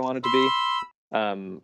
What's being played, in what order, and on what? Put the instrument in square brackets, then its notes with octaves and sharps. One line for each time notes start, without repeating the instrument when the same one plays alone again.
[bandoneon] B5 E6 [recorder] C6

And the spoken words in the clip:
wanted to be um,